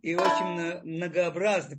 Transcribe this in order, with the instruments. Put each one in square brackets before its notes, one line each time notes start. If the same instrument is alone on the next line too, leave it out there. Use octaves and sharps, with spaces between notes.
[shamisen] F4
D4 E4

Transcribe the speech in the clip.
и очень многообразный